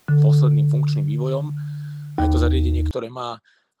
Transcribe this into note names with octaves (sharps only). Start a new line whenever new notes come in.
D3
D#2